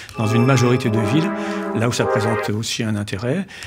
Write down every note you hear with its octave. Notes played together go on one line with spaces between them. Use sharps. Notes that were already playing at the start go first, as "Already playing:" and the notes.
C3 G#4 D6 E7
G3 G#3 E4
G4 G#4 A#4 C5 D#5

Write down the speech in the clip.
dans une majorité de villes, là où ça présente aussi un intérêt.